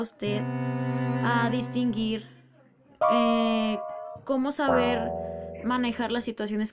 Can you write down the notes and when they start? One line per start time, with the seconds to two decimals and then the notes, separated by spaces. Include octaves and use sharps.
0.24 C3 B3
3.01 D#5 F5 B5 C#6 D6
4.68 E2 F#3 A#3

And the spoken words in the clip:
usted a distinguir eh, cómo saber manejar las situaciones